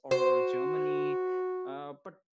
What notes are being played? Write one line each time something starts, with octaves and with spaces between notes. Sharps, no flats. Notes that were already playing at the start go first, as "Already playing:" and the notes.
F#4 C5